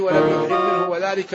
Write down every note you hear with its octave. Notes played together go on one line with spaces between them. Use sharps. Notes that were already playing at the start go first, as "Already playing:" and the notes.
A#2 D3 D#3
F4 F#4 C#5 D#5 F5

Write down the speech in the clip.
ولم يحرم منه وذلك